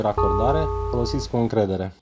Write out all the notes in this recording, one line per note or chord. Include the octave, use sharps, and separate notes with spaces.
A1 F2 G#4 A5 C#6 D#6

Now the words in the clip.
racordare, folosiți cu încredere.